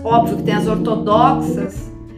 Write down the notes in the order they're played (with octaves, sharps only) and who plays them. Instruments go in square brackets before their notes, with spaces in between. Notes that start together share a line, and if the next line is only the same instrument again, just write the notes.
[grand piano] D2 D3 F3 A#3 D#4
D2 D3 F3 A#3 D#4
D#3 A#3 D#4
D#3 A#3 D#4
F3 B3 F4